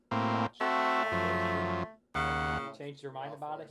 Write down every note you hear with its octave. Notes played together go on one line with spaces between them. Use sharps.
A2 A#3 C4
A3 C4 F#4 A4
F#2 F3
D#2 C#3 F#5